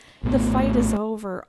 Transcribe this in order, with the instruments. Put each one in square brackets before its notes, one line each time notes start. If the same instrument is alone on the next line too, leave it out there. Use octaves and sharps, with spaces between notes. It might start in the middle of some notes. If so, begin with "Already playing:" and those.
[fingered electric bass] A#1 A2 B3